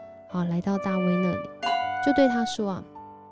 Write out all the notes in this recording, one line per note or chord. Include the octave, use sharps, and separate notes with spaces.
D5
F5 F#5 B5